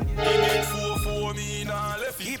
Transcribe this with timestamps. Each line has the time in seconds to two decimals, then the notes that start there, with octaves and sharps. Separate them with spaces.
0.15 G#4 A4 D#5 F5 F#5 A5
0.65 D#6